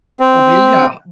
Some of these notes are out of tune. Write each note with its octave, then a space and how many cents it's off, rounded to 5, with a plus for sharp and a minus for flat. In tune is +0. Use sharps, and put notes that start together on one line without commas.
C4 -10